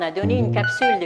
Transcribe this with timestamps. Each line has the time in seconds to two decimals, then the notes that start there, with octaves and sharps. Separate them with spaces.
0.23 G2
0.39 A#2
0.64 F#6
0.82 G5